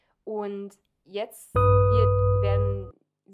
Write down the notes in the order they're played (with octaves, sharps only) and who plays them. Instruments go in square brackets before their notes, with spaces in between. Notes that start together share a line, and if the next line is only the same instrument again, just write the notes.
[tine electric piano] A#1 G2 B4 D#6